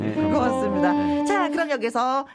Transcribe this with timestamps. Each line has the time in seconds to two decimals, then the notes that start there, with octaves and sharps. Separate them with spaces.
0.16 D#4
0.45 C4
0.73 D4